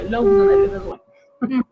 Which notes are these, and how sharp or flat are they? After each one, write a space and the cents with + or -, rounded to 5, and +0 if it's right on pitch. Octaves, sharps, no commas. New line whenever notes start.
G4 +15